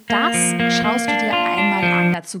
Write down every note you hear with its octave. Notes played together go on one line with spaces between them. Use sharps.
A#3
F3
A#3
A#3
D4
F4
D4
F3